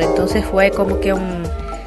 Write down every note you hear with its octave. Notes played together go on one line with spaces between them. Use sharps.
D#4 G4 G#4 A#4 C5 C#5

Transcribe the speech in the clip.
Entonces fue como que un,